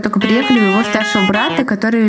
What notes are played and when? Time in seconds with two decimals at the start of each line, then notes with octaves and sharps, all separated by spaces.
0.22 A3
0.43 G#4
0.57 G4
0.84 G#3
1.02 G#4
1.35 F#4
1.49 E3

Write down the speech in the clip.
только приехали у его старшего брата, который